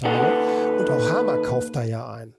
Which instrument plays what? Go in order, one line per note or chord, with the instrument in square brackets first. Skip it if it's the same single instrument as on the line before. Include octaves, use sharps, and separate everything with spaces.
[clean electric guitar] D#2 A4 F#5 [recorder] B4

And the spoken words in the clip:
Teile. Und auch Hama kauft da ja ein.